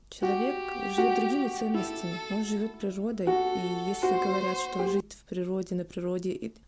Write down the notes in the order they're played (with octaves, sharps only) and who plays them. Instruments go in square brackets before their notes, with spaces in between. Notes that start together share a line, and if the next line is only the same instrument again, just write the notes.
[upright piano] F#4 [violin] G4
[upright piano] F#4
[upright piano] E4 [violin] A4
[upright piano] F#4 [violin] A4
[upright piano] F#4 [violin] C5
[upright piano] G4